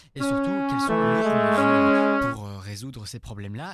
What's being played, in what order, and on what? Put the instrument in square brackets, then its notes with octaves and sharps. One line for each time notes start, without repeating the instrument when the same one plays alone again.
[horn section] C#4
[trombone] E3 [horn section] A3
[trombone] G#3
[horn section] C#4